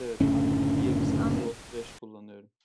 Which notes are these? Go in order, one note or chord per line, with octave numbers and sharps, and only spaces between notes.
F#1 A2 D3 C#4